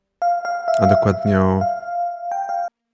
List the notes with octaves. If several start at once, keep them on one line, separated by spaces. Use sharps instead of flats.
F5
F5
E5
F5
E5
F5
G5
F5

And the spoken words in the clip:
a dokładnie o.